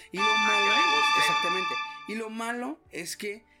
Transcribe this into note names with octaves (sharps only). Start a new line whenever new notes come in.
A5 D6